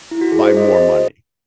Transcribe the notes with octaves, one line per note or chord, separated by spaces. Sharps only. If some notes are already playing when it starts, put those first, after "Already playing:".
E4
F#4
G#4
C5
D#5
D#5